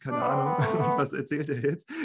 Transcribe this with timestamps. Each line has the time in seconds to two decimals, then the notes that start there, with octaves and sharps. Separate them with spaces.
0.11 D4
0.22 B3
0.28 C4
0.46 B3
0.62 A3
0.80 B3